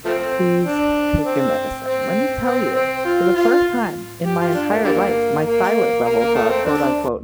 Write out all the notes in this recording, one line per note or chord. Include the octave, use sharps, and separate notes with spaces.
F3 A3 C4
D4
C4
C4
C4
C4
F4
F4
G4
F4
D4
A#3
D3 G3 A#3
A#3
A#3
A#3
A3
C4
D4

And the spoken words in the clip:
to please take your medicine. Let me tell you, for the first time in my entire life, my thyroid levels are quote unquote